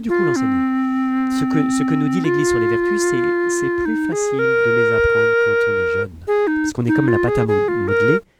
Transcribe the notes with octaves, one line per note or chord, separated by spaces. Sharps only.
F4
C4
F4
D#4
G#4
A#4
G#4
D#4
D#4
F4
G#4
G#4
F4
A#4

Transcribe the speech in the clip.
du coup l'enseigner. Ce que, nous dit l'Église sur les vertus, c'est c'est plus facile de les apprendre quand on est jeune, parce qu'on est comme la pâte à mo- modeler,